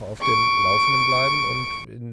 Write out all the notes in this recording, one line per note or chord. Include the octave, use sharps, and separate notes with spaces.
C#6 D7